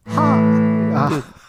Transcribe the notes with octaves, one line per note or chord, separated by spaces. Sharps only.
A2 E3